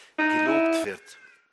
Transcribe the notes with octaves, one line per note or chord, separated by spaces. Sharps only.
D#4
E4